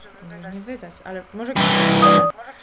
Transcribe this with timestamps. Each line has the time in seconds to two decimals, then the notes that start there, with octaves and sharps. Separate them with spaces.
1.56 G2 E3
2.02 D5 D#6